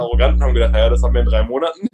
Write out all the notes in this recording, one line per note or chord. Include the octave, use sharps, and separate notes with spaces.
A#1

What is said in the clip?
arrogant und haben gedacht, ja, das haben wir in drei Monaten.